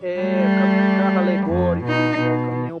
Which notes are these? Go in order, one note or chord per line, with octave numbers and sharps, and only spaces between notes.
G3 A3
F2
B2 D#4
B2